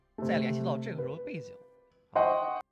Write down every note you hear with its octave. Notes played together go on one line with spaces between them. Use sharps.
C3 A3
B4
C5 D#5 F#5 G5 C#6